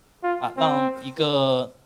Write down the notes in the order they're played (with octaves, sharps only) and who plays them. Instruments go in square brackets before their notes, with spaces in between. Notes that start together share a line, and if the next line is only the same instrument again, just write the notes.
[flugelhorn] F4
C4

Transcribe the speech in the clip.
啊，让一个。